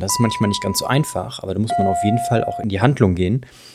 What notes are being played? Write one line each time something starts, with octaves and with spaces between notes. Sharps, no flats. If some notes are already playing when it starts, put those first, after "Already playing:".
B5
F5